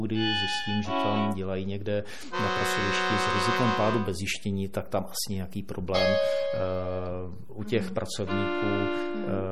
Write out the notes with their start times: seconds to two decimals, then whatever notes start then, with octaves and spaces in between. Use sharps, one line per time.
0.16 G#5 F#6 A6
0.86 C#4 E4 F#4
2.33 F#3 B3 C5
5.94 C#5 D#5 G#5 C6 C#6
8.26 D4 F4